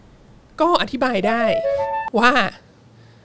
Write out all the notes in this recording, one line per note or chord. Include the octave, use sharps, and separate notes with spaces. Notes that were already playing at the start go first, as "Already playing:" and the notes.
F5
E5
C#5
A5
A5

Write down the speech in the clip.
ก็อธิบายได้ว่า